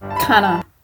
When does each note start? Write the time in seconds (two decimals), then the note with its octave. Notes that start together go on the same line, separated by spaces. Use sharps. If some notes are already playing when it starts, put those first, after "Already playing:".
Already playing: G1 G2 G3
0.10 A5
0.16 B5
0.44 A5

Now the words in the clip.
kind of